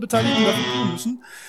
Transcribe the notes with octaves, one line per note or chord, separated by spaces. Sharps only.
A#2
C#4
A3
G#3
B2